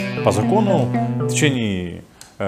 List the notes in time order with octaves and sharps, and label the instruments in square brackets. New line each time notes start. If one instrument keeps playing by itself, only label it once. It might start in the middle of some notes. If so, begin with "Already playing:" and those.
Already playing: [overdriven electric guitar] B2 [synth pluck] G3
[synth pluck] D3
A#3
G3
A#3
D3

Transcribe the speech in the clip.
По закону в течение Э,